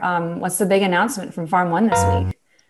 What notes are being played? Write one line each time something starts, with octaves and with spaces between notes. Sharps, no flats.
F#2 B4 F5 A#5